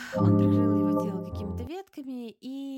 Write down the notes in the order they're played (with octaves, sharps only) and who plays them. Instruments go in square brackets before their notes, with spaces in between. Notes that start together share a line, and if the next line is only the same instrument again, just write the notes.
[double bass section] G#2 [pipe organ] F3 G#3 D4 G4
[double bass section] F2